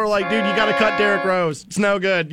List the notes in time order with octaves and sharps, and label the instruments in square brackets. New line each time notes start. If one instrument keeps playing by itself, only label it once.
[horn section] C#4 F4 C5 C#5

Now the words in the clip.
are like, dude, you got to cut Derrick Rose. It's no good.